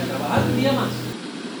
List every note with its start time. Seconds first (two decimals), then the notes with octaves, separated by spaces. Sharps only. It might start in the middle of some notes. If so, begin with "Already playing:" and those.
Already playing: B2 F#3 B3
0.36 B2 G#3 B3